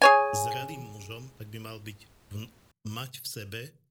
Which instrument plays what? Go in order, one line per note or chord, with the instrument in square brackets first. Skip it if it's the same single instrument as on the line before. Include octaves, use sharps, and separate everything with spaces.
[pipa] G#4 C#5 G#5